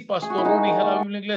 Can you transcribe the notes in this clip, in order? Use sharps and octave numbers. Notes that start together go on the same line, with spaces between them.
A3 G#4
F#4
D#3 E4
D#4 F#4
A3
D#3
A3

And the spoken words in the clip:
Pastor Ronnie, la Biblia